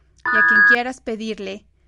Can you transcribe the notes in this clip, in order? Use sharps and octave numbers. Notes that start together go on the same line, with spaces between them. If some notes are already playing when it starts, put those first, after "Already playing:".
B5 D#6 F#6 A6
G#6
G#6